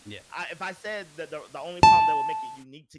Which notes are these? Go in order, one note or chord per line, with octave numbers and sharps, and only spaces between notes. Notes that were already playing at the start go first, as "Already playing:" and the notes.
A5